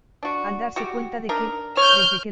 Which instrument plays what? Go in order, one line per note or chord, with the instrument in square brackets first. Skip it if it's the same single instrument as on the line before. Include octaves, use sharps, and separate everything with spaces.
[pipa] D4 F#4
F#4 G4
D4 D#4 A#4
[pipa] C#5 [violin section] F6 G6